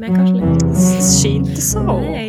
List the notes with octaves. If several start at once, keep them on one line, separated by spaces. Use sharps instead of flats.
F#3
E2 C3 E3
F#3
E2 C#3
C2 C3 G#3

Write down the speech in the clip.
mega schlimm. Es, es scheint so. Nein,